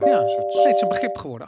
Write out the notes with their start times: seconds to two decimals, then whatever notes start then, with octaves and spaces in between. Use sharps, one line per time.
0.01 G4 D5 F5
0.55 G4 D5 F5